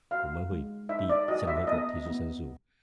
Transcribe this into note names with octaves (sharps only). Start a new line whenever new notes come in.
F#4 F5
G#3
D#4 E5
D5
F#4 D#5
E5
B3 D#5
B3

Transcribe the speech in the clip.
我们会第一向联合国提出申诉，